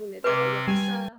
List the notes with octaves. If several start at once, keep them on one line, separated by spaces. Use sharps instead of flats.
C3 C4 B4 D6
G3 G#5